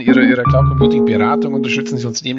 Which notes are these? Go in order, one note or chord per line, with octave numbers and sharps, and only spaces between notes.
A#3 C4 C#4
D#2 C#3 D6
A#3 G#4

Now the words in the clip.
Ihrer, Ihrer Cloud Computing Beratung unterstützen Sie Unternehmen